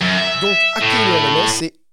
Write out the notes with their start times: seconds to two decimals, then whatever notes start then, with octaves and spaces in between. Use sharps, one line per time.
0.01 F#2
0.18 E5
0.82 A2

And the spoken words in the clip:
Donc, hacker le LMS, c'est,